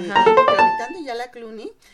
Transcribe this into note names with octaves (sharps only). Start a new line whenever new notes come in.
A#5
A4
C5
D5
A5